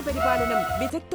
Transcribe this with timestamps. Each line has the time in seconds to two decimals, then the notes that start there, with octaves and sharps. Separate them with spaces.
0.16 E5 F#5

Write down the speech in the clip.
പരിപാലനം വിദഗ്ധ